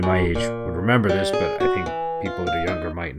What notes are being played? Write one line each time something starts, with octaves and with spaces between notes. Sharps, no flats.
F#2
A#2
G3
G#4
F#4
E3
F4
F5
D#4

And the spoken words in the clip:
my age would remember this, but I think people that are younger might